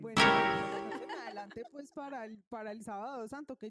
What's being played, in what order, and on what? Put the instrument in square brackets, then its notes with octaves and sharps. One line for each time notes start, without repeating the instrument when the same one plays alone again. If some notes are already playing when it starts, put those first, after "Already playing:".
[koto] E4 G4 A#4 C#5